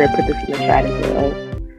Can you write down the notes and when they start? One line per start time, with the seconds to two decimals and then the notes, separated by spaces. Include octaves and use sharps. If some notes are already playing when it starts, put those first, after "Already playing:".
Already playing: A#2 G3 G5
0.53 C3 G3 F5
0.83 D#5
1.13 D5